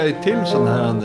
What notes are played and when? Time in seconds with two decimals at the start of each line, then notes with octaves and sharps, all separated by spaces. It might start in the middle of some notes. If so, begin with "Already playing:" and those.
0.11 F3
0.31 F3
0.50 G#3
0.70 D#4